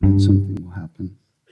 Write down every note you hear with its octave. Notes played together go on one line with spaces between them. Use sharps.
G2